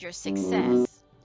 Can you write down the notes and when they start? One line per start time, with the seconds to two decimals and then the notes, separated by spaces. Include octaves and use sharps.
0.25 G2
0.42 F#2
0.61 B2